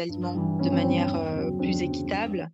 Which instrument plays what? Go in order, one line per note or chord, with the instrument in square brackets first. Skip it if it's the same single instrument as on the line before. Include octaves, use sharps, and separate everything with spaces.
[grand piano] G2
E3 G3
G2 B3 C#4
C4
E3 G3 C4
C4
E2
C#3 F#3
E2 C4 D4
C#3 F#3
F2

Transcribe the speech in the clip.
aliments de manière euh, plus équitable.